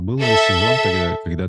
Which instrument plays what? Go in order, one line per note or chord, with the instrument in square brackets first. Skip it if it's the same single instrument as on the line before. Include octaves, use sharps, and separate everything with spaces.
[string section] A4 E5